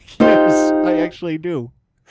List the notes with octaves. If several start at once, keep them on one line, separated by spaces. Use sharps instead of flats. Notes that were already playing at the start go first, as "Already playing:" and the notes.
D#4 F4 G4 C5